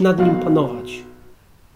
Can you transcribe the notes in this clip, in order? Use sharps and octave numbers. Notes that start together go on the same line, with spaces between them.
B1 D#4 F#4 F5